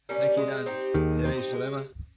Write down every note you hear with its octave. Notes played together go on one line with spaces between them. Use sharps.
G3 A#3 C#4
G#3
C4 D#4 G4
D#2 D#3 G#3
C4 D#4 G4
G#3